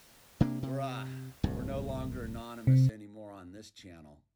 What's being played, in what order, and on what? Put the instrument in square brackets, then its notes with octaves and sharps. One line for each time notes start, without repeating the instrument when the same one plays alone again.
[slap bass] C3 A#3 D4
C3
D1 C2 G2
[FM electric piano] C3